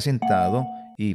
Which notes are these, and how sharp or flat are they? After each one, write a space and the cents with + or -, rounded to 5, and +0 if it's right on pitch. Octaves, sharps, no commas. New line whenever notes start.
A3 +45 F#5 +0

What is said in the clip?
sentado y